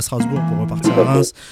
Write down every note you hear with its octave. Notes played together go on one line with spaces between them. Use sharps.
A#3
E3
F3 G3 A3 B3 C4 E4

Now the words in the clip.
Strasbourg pour repartir à. Reims,